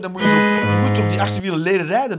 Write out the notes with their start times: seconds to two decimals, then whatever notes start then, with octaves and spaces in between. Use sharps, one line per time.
0.20 G#3 B4
0.66 G#2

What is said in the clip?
Dan moet je, je moet op die achterwielen leren rijden.